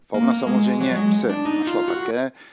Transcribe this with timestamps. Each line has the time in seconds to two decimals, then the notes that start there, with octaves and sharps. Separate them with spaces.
0.14 A#3
0.47 G#3
0.81 F#3
0.96 G#3
1.29 D4
1.45 D#4
1.67 F4
1.80 F4
1.88 F#4